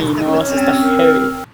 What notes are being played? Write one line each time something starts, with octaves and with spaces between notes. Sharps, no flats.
C#4
C4
A#4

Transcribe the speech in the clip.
Y no, se está heavy.